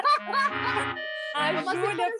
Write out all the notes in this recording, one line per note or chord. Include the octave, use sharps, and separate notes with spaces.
G#3
F2 A#2 C4 C#4 G#4
D5 D#5
D#3 G#3 C4
C3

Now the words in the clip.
A é Júlia.